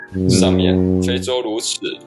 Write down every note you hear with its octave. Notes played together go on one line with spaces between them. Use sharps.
F#2